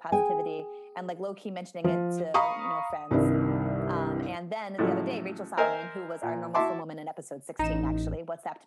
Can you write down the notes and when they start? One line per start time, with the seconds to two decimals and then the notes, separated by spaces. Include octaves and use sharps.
0.12 G#4 G5 G#5
1.84 F3
2.34 F5 A#5 B5 C#6 D#6
3.11 C2 G2 C3 D#3
4.78 A2 C#3 F3 F#3 G#3 A3
5.57 A#4 C5 D#5 E5 G#5
6.23 A#2
6.54 E4 F#4 E5 A5 C6 D6
7.59 A1 D#4 E7